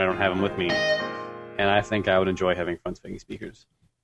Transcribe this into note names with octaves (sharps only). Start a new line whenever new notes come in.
F2 F3 G#3 F4 G#4
D#3 G#3 D#4 C5
D#3 G#3 C4 D#4 D#5
A#2 G#3 F4 C5